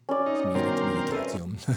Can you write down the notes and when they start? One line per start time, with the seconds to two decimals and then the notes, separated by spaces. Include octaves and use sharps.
0.09 C#4 D5
0.26 D#4
0.55 G2 B2 D#3 C4 A#4
1.12 A4 B4 E5